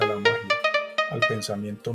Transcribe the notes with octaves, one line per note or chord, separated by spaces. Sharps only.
G#4
A#4
D5
D#5
D5
D#5
D#5